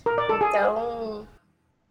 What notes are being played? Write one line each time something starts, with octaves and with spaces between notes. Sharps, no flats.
A#4
D5
A4
G#4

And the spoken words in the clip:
Então,